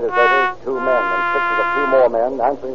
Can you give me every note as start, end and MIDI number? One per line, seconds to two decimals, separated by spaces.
0.11 0.50 66
0.73 2.05 65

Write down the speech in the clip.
deserters, two men and pictures of two more men answering